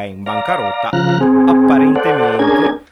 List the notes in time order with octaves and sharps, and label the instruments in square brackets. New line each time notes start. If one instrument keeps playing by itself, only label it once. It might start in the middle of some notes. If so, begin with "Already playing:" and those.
[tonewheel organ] D5 F5 A#5
C#3 F3 A#5 F6 F#6
C4 G#4
A4 C5 D5 F#5
C#4 D4 G#4 A#4 G#6